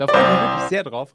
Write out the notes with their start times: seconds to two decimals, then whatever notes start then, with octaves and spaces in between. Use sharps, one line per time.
0.08 D5
0.13 C2 C5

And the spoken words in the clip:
Da freue ich mich wirklich sehr drauf.